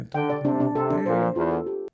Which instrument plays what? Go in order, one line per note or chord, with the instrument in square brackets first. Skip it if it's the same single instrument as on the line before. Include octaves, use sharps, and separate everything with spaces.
[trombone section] D3 [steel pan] G5
[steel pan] D5
[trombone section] C3 [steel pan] D4
[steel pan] D4
[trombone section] C3 [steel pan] A4
[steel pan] D4
[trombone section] A#2 [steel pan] C5
[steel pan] C5
[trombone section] E2 [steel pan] F4
[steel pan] A4
G4